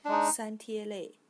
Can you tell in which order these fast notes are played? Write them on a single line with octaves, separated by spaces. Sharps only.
D4 G#3 D#4